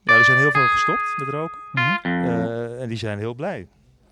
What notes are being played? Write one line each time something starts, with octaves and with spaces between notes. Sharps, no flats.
D5
G#4
F4
F2